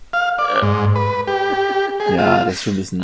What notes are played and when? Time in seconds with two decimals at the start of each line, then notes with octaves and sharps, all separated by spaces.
0.13 F5
0.39 D5
0.62 G#2
0.95 B4
1.27 G4
2.00 G#4
2.18 F4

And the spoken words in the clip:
Ja, Ja, das ist schon ein bisschen.